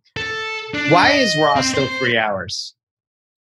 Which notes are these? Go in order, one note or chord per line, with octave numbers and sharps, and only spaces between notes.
A4
D4
D#5
C4
C5